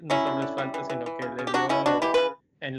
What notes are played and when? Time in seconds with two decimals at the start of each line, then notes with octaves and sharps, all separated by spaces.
0.10 F#3 C#4 E4
0.27 D3
0.42 D3
0.58 G3
0.74 E3
0.89 E3
1.06 E3
1.22 C#3
1.39 C#3
1.47 G4
1.54 F#3 D4 F#4
1.69 B2 C#4 E4
1.86 B2 D4 F#4
2.02 E3 E4 G4
2.14 C#3 B4